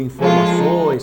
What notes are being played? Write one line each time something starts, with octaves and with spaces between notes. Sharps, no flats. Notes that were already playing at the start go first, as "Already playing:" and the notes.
F3 G#3 A3 F4
D#4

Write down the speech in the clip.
informações,